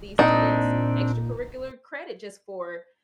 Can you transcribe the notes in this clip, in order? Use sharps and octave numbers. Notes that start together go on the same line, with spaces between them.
A#2 C4 D4 D#4